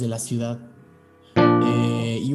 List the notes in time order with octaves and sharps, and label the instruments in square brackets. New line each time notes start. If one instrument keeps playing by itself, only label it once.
[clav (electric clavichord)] A#2 F3 D4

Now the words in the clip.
de la ciudad eh, y